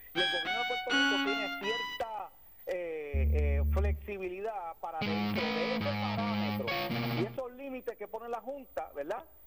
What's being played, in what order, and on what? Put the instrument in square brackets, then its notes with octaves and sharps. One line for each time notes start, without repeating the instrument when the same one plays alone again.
[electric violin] G5 G#6
F#5
C#4 F#6
F5
B5
[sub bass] D2
[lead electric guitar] G#2 G#3
A3 B4
G#2
G#2
F4 C#5
B2 A#3